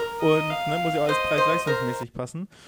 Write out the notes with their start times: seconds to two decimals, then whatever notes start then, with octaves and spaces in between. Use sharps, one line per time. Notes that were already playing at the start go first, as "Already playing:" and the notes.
Already playing: A#4
0.21 D#5
0.50 F5
1.09 C5 D#5
1.38 C5
1.67 A#4 C5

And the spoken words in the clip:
Und ne, muss ja alles preis-leistungsmäßig passen.